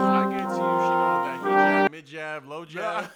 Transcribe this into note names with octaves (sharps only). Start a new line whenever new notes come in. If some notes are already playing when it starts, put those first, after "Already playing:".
Already playing: G3 C4
F3 C4 F4 A#4
G3 D4 G4 A#4